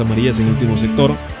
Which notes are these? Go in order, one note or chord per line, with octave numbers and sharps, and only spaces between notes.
A3
C#3
A3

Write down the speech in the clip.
amarillas en el último sector.